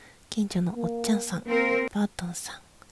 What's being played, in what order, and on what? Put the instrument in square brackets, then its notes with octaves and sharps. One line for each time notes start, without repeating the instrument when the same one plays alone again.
[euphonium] A#3
[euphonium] A#3 [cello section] C4 A#4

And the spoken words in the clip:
近所のおっちゃんさん、バートンさん、